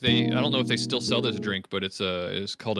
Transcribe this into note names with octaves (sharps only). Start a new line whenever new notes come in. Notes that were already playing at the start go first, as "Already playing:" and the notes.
B2 G3 A#3 D#4
A3 D4 F4 G#4